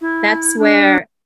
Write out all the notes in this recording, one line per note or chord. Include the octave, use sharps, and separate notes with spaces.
E4
D4